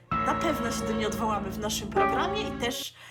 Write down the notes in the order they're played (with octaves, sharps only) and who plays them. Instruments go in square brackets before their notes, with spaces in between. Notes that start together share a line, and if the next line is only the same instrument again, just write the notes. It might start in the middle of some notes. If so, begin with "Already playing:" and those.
[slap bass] A1 D2 G#2 [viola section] A#4 C#5 [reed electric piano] E6
[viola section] C#4 C#5 [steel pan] G4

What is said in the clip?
na pewno się do niej odwołamy w naszym programie i też